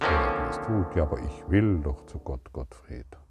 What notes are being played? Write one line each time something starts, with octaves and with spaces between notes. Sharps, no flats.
D3 D#3 F3 A#3 C4 C#4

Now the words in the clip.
er dies tut. Ja, aber ich will doch zu Gott, Gottfried.